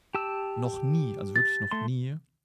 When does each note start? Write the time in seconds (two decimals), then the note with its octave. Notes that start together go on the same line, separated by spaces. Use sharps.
0.15 G4 A5 E6
1.36 A6
1.71 A3 C6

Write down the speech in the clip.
noch nie, also wirklich noch nie